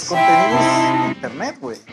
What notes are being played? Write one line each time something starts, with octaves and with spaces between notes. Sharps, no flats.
E4 E5 G5 C6
C3 D#4 A5